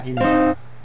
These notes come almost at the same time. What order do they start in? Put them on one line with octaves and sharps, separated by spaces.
F5 C4 D#4